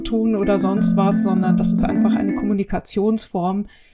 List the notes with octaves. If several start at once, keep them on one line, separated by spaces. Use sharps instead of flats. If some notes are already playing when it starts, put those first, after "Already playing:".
Already playing: C4 E4
C4 E4
G3 B3
F3 A3
A3 C4
A3
G3
F3 A3
G3 B3
D4
A3 C4
B3 D4
C4 E4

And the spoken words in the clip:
tun oder sonst was, sondern das ist einfach eine Kommunikationsform,